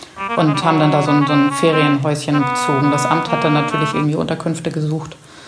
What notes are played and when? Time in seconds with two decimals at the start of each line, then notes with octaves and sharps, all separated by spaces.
0.18 G3
0.29 A#3
0.37 A3
0.46 G#3
0.54 G3
0.62 F#3
1.06 B3
1.20 C#4
1.28 C4
1.51 C#4
1.72 C4
2.33 C4
2.39 B3
2.82 B3
3.28 A#3
3.71 A3
3.93 G3